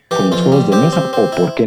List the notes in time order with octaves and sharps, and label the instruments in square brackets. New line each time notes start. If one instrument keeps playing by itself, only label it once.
[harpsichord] E3 G4
F2 F4
G3
C4 G4
C4
C4
E4